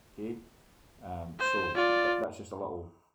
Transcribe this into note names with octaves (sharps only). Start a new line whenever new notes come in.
C5
F4 D5